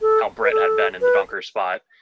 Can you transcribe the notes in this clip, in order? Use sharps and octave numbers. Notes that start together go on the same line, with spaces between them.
A4
B4
A4
B4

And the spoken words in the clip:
how Brett had been in the dunker spot,